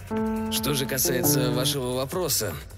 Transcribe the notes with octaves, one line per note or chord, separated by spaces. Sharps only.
A3
F3
D3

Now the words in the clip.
«Что же касается вашего вопроса,